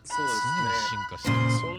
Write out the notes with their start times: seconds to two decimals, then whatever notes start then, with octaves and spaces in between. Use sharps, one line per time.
0.10 B5 F#6
1.24 A#2 C#3 C5 C6